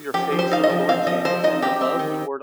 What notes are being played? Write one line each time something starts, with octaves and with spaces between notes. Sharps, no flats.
F3 G4
F3
C5
D#4 F5
D#5
F3
C4 F5
F3 D#5
F3 C5
D#4 D#5
C4 G4
C4
D#3